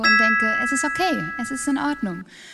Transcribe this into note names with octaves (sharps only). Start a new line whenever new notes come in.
E6 G#6 B6 E7